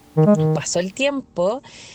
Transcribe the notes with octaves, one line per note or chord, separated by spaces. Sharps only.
D#3
G#3
D#3